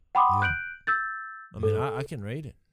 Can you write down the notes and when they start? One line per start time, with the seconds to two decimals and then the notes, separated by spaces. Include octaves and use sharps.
0.15 F#5 G5 B5 C6 D6 D#6
0.42 F#6 G6 D7 F#7
0.87 E6 G6 A6
1.63 A4